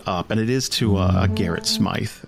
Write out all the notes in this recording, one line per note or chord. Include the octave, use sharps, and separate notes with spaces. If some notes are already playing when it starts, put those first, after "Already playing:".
F#2
A3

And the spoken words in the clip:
up and it is to a, a garrett smythe